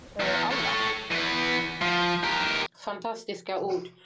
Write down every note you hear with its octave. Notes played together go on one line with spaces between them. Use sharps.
E2
A4 C#5
E3 B3
F3
G4 A#4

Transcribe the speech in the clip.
eh, alla. Fantastiska ord.